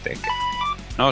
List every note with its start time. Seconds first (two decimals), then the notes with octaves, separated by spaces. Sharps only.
0.24 A5
0.29 B5
0.61 D6